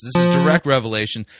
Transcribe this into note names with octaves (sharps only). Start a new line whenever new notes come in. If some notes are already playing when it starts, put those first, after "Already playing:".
F3